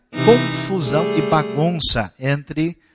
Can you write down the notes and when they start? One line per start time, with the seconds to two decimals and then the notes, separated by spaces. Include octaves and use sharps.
0.14 C3 E3 D#4
0.81 G3 A3 G#4